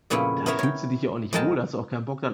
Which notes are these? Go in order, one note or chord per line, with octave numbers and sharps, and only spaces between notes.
F2 A#2 C#3 B3 C#4 E4
B3 E4 A#4 C#5 E5 A#5
C#5 G5
F2 F#3 G#3 A#4 G5 A5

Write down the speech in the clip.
Da fühlst du dich ja auch nicht wohl, da hast du auch keinen Bock, dann